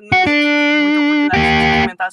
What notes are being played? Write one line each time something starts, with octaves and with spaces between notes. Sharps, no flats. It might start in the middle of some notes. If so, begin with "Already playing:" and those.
F#4
D4
A#3 G4